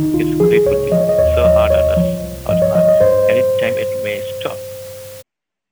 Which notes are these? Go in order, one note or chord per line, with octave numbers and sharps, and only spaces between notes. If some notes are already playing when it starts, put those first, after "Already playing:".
Already playing: D#3 D#4
C2 F4
F3 G#4
C#2 C#5
F3 D#5
C#5
D#5
D#2 C#5
F3 D#5
C2 C#5
F3
C2
G2 D#5
C#5
F3 D#5
D#5
G2 C5